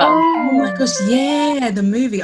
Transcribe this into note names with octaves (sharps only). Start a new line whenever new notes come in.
C6
B5
F5
D5
D5
C5
F#5
A#5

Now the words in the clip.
Oh my gosh, yeah, the movie.